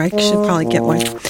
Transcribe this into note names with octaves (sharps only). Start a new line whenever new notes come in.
G#3
A#2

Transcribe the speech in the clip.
I should probably get one.